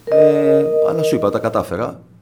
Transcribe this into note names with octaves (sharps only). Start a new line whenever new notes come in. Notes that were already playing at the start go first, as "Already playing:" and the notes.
A#4 D#5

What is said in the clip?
Ε, αλλά σου είπα, τα κατάφερα.